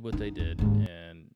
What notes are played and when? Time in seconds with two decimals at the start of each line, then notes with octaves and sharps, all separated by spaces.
0.12 D#4
0.39 E2
0.59 D#2 G#2